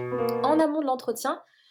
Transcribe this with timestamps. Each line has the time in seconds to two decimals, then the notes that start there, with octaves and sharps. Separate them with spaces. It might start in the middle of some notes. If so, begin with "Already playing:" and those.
Already playing: B2
0.11 B3
0.18 A#3